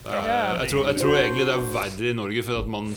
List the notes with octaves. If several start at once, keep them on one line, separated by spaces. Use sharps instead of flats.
D4 F#4 C5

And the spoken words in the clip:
Det er, jeg, tror, jeg tror egentlig det er verre i Norge, for at man